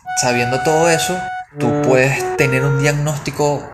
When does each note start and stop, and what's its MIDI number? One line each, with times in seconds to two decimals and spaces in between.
0.07 1.40 78
1.54 1.94 50
2.16 2.35 66
2.38 2.90 70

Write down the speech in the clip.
sabiendo todo eso, tú puedes tener un diagnóstico